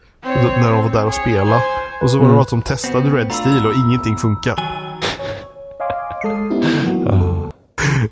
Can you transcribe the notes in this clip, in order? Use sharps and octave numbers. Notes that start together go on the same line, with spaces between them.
C4 C#5
C4
G#4 C#5
C5 G#5
B4
B2 B3 C4
A3 D4 F4 A#5 B5 E6
E2 E6
D#3 F#3 G#5
C#5
C#5 D#5 F5 G#5 C6 D6
G#3 A4 A5 D#6 C7
B3 C#4 D#4 E4 G4
E3 F#3 A#3 B3 F#4
C#2 A4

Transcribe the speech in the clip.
När de var där och spelade. Och så var det Mm. att de testade Red Steel och ingenting funkar. Ah.